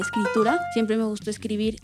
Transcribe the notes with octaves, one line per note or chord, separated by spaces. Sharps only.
F6
A#5
B4
D6
F5